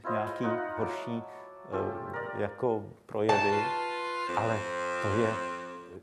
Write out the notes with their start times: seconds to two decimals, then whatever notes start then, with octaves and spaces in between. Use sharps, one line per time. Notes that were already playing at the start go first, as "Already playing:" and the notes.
0.04 E4 F4 C5 D#5
0.43 D#4 F4 F#5 B5
0.79 F#3 E4 A5 D6
1.72 C#4 F4 G4 A4
2.13 A#4 D5
3.29 D#4 F#4 G4 A5
3.50 F4 B4
4.27 F2 C5